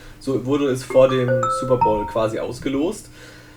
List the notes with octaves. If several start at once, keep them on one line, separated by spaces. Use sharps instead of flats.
G4
D6
C5
E6
A#5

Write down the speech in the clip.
So wurde es vor dem Super Bowl quasi ausgelost.